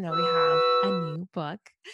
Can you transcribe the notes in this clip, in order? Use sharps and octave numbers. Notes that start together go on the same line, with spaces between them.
F#4 B4 E6